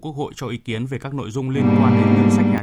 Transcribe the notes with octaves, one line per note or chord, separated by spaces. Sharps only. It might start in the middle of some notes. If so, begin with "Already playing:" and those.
G#2 B2 G3 A#3 D4